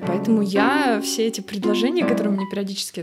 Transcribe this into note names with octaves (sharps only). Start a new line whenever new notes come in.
C#3 F#3 G#3 A3 D4
C#4 F#4 G4 C5
B3 F4
F#3 G#3 C4 E4 D5 E5
B5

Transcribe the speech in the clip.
поэтому я все эти предложения, которые мне периодически